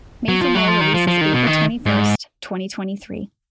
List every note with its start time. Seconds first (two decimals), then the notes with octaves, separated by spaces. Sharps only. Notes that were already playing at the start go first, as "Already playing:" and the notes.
0.28 F#3
0.42 F3
0.55 F#3
0.68 F3
0.81 D#3
0.94 F3
1.07 F3
1.21 D#3
1.33 B2
1.47 D#3
1.86 G#2